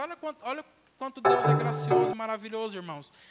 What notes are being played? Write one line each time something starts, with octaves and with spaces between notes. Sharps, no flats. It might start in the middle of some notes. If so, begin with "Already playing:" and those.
G4 C5 E5 F#5 G#5 A5
D3
D4 F#4